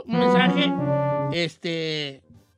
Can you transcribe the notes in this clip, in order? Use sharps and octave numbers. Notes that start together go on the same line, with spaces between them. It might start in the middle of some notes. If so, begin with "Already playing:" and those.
F3 B3
F#3
F3
F3 C#4
C#3 D4
C#3